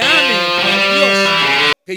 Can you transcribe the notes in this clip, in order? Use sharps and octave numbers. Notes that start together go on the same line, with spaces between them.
F3
F3
G3
E3
C#3
D3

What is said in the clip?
ame al Dios que